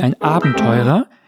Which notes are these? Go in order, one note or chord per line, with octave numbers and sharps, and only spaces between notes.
A#3 B3 D#4 E4 G#4
E6 G6 A#6 B6 D7
G#3 A3 C4 G4
G#3 A#3 B3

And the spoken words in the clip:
ein Abenteurer,